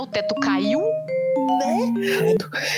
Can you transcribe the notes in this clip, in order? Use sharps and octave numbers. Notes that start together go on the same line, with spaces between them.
D#5
C#4
D#5
C5
A5
F#5
A#3
G4
A4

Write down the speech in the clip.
O teto caiu. Né? Credo.